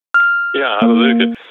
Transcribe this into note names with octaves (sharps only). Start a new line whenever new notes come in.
F6
A#3